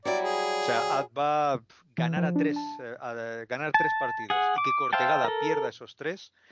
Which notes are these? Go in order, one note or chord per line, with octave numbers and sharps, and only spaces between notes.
F#3 G3 E4 D5
G#4
E3
F3
D4
A5
A5
G#4 F#5
D6
C5 E5 F5 G5 A5
A4 A#4